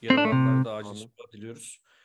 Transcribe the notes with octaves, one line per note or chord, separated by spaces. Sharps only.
C4
D4
A3
C3